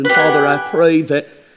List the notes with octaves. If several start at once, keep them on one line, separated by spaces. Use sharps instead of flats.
G4 B4 F#5 G#5